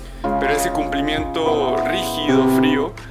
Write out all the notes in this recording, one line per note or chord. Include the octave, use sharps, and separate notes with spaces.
C#3 G#3 F4
B3 E4 C5
C3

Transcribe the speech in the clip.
pero ese cumplimiento rígido, frío,